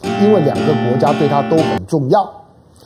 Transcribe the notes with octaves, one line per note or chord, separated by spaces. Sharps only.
A#2 A3 D4 G4
A#2 A3 D4 G4
A#2 A3 D4 G4
A#2 A3 D4 G4